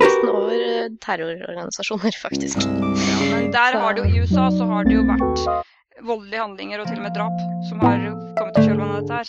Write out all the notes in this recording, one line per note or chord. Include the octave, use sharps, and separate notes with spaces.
F#4 G4 A#4 B4
C#2
C2 G2 G#3 E6
D6
C2
C#3 D5 E6 C7
F2 G#2
F#3 D#4 D5
B1 A3 A#3 C4 A6
D#2 F#4 A4 B4 G5 C#6
D#5 F5 C6 D#6
F3 A#3
A2 B3 A4 A#5 E6
E5
G#2 D3 A3 D5